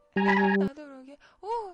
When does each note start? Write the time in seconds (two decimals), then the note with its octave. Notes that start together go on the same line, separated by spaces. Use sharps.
0.16 G3 G#5 A#5
0.27 B5
0.37 G#5 A#5